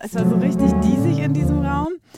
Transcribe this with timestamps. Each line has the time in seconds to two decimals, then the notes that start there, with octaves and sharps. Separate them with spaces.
0.15 G#2 C3 F3 F#3 A3
0.57 D#2 F#3 G3 A3 C#4
0.94 A#2 D3
1.36 D#2 F3